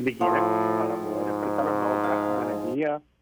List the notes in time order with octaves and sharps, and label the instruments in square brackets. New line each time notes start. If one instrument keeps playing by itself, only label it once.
[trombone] A2 [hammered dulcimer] F3
[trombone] G#2
[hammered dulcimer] F5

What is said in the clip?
liquidez para poder enfrentar los nuevos gastos de energía,